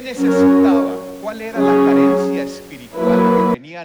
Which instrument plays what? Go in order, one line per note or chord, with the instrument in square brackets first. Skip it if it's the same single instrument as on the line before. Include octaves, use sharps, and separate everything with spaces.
[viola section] F#3 C#4 F#4 A#4 C#5
F#3 C#4 G#4 C#5
F#3 A#3 E4 B4